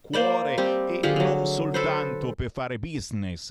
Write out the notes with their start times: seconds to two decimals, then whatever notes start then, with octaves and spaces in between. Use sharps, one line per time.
0.13 A#3 C5 D5 B5
0.58 G3 C4 G4
1.03 D3 F4 G4 G#4
1.16 D3 F#3
1.74 A4 B4 C5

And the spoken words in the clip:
cuore e non soltanto per fare business.